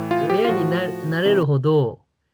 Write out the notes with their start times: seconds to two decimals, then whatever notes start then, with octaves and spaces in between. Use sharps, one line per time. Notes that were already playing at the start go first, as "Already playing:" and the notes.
Already playing: A2 E3
0.11 F4
0.30 G4
0.45 F4
0.49 A2 F3 F#4
1.25 C3 E3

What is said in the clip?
親にななれるほど